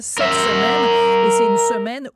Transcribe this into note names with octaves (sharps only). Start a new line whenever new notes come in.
A#4 E5